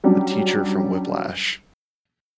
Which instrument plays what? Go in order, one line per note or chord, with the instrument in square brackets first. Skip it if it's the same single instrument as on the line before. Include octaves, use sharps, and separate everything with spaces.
[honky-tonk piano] F#3 G3 C#4 D4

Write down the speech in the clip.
the teacher from Whiplash.